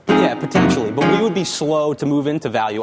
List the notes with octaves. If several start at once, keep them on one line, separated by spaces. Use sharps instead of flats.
F3 C4 D#4 G#4
F2 C3 F#3 A#3 D#4
F3 G#3 C#4